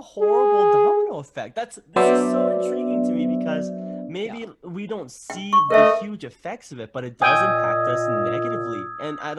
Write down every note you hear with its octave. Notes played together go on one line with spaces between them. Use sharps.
G#4
F#3 B3 D4 C5 D5 E5
G5
C#6
A3 A#4 C5 D#5 E5
A#2 D#5 G5 G#5 D#6 E6 G#6